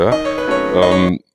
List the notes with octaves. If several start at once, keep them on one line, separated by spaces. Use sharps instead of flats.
D#3 D#5
C#5
B4
F#3 A3 C#4 C#5
D#3 D#5
C#5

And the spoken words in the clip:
ja. ähm,